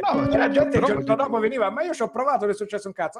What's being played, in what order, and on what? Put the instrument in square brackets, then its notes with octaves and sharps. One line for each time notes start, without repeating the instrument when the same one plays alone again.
[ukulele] C#4 D5